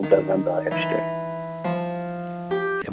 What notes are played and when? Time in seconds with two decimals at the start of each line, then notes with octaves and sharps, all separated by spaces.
0.03 D#3
0.71 E3
1.64 F3
2.51 G4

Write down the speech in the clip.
untereinander herstellen. Der